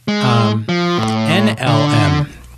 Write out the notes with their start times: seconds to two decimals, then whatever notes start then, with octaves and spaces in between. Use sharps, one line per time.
0.08 G#3
0.69 F3
0.98 A2
1.66 D3